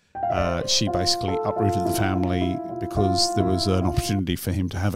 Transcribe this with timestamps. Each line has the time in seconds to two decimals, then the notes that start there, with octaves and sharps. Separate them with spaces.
0.15 G5
0.23 F5
0.30 E5
0.37 D5
0.44 C5
0.87 F4
1.28 A4
1.56 F4
1.85 E4
2.13 F4
2.41 E4
2.69 F4
2.97 F4
3.39 E4
3.82 F4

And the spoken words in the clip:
Uh, she basically uprooted the family because there was an opportunity for him to have